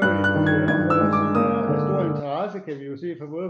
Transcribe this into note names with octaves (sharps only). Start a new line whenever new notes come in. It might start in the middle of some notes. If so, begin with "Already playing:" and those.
G2 F#6
F#6
D#3
G#6
G2 G#6
E6
G#3
D6
A#3 D#6
D3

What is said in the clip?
jo et øh, område, som er af stor interesse, kan vi jo se for både